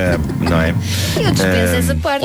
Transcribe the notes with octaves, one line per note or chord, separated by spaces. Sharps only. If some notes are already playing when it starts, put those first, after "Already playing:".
F1 D2 G2
E2 D3 F#3 C4
E1 E3 A3
E2
F#2 A#2 A3
E1 E2 D#3 F3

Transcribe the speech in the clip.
Eh, não é? Eu dispenso Eh, essa parte.